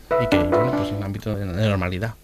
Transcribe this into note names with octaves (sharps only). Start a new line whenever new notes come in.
B4 E5
D4
F4 B4 E5
D4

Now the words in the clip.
y que bueno, pues un ámbito de, normalidad.